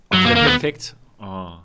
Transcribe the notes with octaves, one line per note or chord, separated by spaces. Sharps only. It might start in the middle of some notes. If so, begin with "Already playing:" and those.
F#3
A#3
A#3
B3